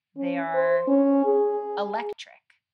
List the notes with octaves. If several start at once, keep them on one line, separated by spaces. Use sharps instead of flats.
C#4
C5
C#4
G#4